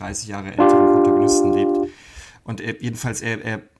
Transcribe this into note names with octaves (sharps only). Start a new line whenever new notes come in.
D4 F4 G4